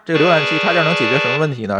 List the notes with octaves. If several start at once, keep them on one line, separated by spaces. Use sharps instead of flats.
G#4 A#4 B4 D5 A5 C#6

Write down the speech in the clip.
这个浏览器插件能解决什么问题呢？